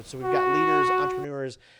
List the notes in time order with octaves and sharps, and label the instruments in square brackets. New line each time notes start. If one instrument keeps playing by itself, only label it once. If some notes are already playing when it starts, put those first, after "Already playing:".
[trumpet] F#4